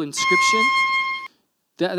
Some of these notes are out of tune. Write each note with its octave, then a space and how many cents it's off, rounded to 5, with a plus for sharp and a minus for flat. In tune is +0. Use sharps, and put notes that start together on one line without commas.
C6 +35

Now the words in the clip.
inscription, that,